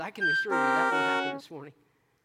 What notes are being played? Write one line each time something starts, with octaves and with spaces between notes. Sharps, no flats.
G6
C4 G4 A#4
C#4 F#4